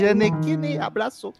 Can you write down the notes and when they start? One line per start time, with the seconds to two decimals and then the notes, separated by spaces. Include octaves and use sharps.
0.03 G3
0.13 A#3
0.23 E3
0.33 D#3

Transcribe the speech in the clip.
Janequine, abraço.